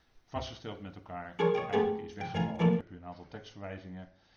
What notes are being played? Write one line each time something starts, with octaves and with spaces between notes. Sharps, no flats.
D4 G#4 A#4 C5 C#5
C#5 D#5 G5
A3 B3 C4 G4 G#4 B4
G5
A1 E4 F5 G#5 A#5
E3 F3 A3 A#3 D4